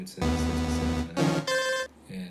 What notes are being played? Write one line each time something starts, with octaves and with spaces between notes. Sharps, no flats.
D#2 B3
D#3 F3 C#4
C5 G6 A6